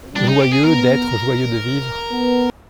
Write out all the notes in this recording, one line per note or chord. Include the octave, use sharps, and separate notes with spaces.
G3 D4
D#4
G4
G#4
B3 A#4
B3